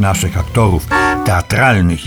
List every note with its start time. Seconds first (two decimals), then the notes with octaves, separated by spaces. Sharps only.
0.13 E3 G3
0.36 A1 D#2 A#2
0.91 D4 F#4 A#4 C#5 A5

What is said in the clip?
naszych aktorów teatralnych